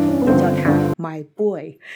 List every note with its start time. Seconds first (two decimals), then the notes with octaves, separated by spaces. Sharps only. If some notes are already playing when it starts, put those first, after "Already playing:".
Already playing: G2 E3 D4
0.09 C#4
0.22 B3
0.27 G2 D3 F3 C4
0.66 G2 D3 F3